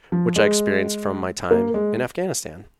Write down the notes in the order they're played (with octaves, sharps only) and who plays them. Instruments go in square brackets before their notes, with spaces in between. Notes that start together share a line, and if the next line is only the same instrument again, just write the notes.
[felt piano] F3
G#3
A#3
G#3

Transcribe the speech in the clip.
which I experienced from my time in Afghanistan.